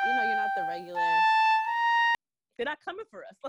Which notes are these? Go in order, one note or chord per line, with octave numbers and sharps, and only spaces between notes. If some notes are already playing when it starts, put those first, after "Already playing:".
Already playing: G5
A5
A#5